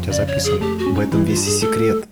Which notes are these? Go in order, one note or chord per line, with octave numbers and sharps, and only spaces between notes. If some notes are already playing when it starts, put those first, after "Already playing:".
Already playing: F2
C#3 D5
C#5
F2
G#4
A3 G4
F#4
C#4
D#4
E3 E4
F4
G2
G#4
A3 A4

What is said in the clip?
тебя записаны? В этом весь и секрет.